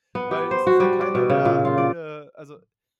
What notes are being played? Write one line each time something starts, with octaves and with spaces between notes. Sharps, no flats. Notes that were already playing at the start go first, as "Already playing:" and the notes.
B3
G4
C5
F#4
G3
D5
B2
C#3
A#2
F4
D5